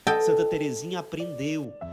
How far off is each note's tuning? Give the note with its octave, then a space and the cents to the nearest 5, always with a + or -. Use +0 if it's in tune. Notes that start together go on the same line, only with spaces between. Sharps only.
A4 +0 D#5 +0 G5 +10